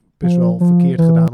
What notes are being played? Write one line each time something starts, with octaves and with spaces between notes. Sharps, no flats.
F3
F3
E3